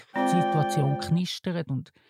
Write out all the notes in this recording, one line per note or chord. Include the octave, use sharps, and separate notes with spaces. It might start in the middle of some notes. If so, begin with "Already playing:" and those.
G#3 C4 F4 C5 D5 G5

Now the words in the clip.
Situation knistert und,